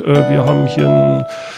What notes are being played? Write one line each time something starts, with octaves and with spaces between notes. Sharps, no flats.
E3 B3 D4 F#5
F#5
E5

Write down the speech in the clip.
Äh, wir haben hier ein